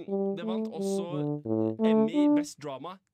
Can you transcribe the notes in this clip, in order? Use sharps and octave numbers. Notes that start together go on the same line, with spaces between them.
G3
A3
G3
D3
A2
A3
D4